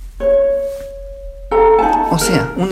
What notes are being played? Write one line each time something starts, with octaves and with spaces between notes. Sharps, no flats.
C#5
A4 A#5
D#4 A5
A#4